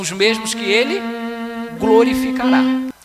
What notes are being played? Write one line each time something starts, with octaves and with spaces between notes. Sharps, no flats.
A3
A#3
C4
C4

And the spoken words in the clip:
os mesmos que ele glorificará.